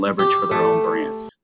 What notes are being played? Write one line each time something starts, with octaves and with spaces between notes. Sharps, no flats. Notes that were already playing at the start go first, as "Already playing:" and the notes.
G4
A3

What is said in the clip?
leverage for their own brands.